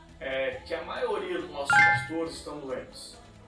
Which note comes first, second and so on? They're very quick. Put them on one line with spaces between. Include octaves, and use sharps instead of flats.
F6 G#5 G6 C7 A6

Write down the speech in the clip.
É que a maioria dos nossos pastores estão doentes.